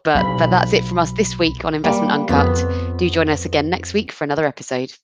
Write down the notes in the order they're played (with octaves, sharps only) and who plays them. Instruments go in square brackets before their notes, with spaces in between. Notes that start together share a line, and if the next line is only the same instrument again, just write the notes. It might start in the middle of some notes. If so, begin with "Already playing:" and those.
[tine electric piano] B1 B5
[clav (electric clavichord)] G3 A#3
[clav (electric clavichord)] F2 [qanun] B3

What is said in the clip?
But but that's it from us this week on Investment Uncut. Do join us again next week for another episode.